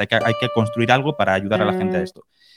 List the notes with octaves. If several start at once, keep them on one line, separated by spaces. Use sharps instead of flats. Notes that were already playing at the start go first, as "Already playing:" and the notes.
D5
F#3